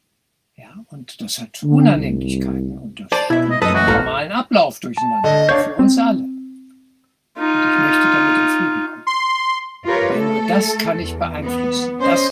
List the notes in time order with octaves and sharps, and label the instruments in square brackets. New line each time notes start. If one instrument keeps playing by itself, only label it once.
[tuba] D3
C2
[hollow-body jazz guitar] C5 G#5 A5 [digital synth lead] D5
[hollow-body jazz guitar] B2 E5 [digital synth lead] E4 [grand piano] G#6
[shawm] D#5
[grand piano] F#2 [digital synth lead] A4 [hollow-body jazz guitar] B4 D#5 [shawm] D#6
[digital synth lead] E3 [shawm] F#4
[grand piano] A1 F5 F6 [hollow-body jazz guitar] G#2 A4 A#5
[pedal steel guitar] A5
[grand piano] D3 [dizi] D#5
[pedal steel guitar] D3 F5 G6 [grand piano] D4 C#5
[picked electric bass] C4
[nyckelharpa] D#4 F4
[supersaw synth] C6
[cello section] F4 G4 A#4 B4 C#5
A3 A4
E2
B3
C#4 C5 D#5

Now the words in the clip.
Ja, und das hat Unannehmlichkeiten und das bringt den normalen Ablauf durcheinander für uns alle. Und ich möchte damit in Frieden kommen. Weil nur das kann ich beeinflussen, das